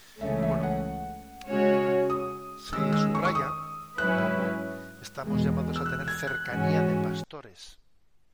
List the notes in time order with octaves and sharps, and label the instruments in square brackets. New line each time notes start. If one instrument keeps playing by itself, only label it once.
[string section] C#2 C#3 E3 A3 C#4 [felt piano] E5
[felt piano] E5
F#5
[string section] C#3 G#3 C#4 F#4 C#5
[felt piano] D#6
[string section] D#3 G#3 C#4 [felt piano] E6
[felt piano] E6
C#6
C#6
D#6
[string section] G#2 F#3 C#4 E4 B4 [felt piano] F#6
[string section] E2 B2 G#3
[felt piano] E6
F#6
G#6
F#6
[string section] G#2 E3 G#3 C#4 F#4